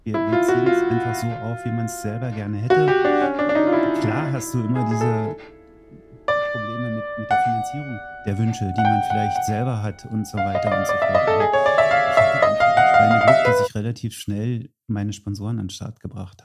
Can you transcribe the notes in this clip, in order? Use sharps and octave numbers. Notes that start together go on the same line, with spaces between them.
E4
F4
F#4
F4
F#4
G4
D4
C#4
D4
D4
D#4
F4
E4
G#4
G#4
A4
D5
F#5
F#5
G5
F#5
F#5
F5
D#5
D#5
D5
D5
E5
D#5
A4
G#4
C#5
D5
E5
F5
E5
D#5
F5
F#5
F5
F5
F5
E5
B4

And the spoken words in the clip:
Wir, wir ziehen es einfach so auf, wie man es selber gerne hätte. Klar hast du immer diese Probleme mit, mit der Finanzierung der Wünsche, die man vielleicht selber hat und so weiter und so fort. Aber ich hatte einfach ein Schweineglück, dass ich relativ schnell meine Sponsoren an den Start gebracht